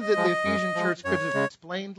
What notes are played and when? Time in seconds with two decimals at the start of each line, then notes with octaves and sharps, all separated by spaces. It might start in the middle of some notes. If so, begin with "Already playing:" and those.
Already playing: D#5
0.16 F3 G#3
0.45 F#2
0.75 F3 G#3
1.05 F#2 C#5
1.34 C#3 G#3